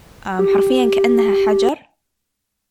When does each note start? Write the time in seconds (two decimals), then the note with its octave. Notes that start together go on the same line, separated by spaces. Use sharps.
0.39 G4
1.19 G4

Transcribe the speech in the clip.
حرفيا كأنها حجر.